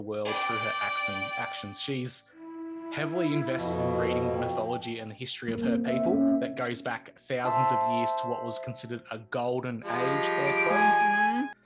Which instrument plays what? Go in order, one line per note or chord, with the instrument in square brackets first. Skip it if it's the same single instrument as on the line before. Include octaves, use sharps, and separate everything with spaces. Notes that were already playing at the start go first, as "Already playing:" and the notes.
[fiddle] D5 G5
[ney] E4
[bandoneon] F2 B2
[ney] G5
[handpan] A#3
C4
E5
C#4
[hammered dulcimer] C5 E5 A5
[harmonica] F3 G3 G#3
[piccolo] D7
G#5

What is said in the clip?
world through her acts and actions. She's heavily invested in reading the mythology and the history of her people that goes back thousands of years to what was considered a golden age, air quotes, Mhm.